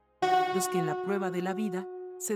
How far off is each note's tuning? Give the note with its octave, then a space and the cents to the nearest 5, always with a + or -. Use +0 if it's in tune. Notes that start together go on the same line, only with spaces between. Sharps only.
F#4 -20